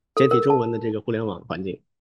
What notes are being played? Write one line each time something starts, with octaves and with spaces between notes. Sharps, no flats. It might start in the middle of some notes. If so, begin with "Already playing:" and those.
A4
A#4
A5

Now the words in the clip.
简体中文的这个互联网环境，